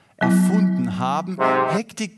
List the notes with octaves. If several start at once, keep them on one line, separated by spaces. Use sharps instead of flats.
F#3 B3 E4
G#2 C3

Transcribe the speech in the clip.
erfunden haben. Hektik